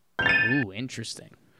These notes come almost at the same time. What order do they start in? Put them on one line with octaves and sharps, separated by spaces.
G6 F7 A6 D#7